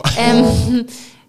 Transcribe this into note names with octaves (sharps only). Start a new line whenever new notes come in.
A2 E3 B3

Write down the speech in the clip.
Ähm,